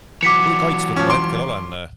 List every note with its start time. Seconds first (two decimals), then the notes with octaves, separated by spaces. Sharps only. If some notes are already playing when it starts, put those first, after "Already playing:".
0.23 E3 F#3 D6 B6 C#7
0.96 F3 C#4
1.10 C6 D7